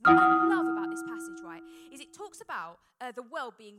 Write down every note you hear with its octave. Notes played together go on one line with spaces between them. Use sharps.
E4 F#5 D#6 F6